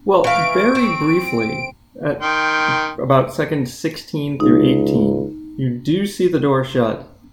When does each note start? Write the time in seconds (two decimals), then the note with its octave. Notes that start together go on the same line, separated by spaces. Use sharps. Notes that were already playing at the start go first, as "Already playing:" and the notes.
0.24 E3 F5 C#6 D7
0.75 C4
2.22 D#3 G5 C6
4.40 C#2 D#4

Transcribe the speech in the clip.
Well, very briefly, at about seconds 16 through 18, you do see the door shut,